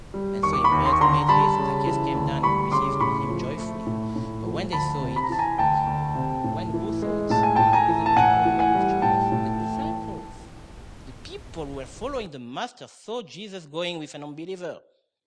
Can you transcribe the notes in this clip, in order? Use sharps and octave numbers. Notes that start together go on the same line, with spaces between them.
G3
D#2 C#6
D6
B5 C#6
D#2
C6
C#6
D3 A#5 C6
G3 A5 B5
C#3
E3
D2
G3 B5 C#6
C#3 C6 D6
A2 B5 C#6
F3
A3
A2
A2
F3
D2 A5 B5
C3
B5
A#5
E3 A5
G#5 A#5
D2 G5 A5
D2
C3
A2
E3
G#3
A2 A5
G#5
A2 G5 A5
G#5 A#5
E3
A5
A2 F#5 G#5
E3
F#5 G#5
G3
A2 G5 A5
A2
E3